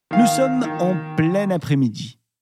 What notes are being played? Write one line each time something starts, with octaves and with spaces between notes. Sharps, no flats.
D#3 F5
D#3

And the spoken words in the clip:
Nous sommes en plein après-midi.